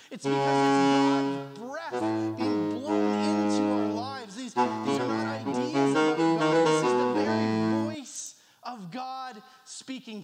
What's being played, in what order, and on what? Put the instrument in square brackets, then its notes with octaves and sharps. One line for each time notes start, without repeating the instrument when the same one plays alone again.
[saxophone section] C#3
B2
A2
A2
G#2
G#2
B2
A2
C#3
B2
A2
C#3
B2
C#3
D#3
E3
D#3
E3
D#3
B2
G#2
A2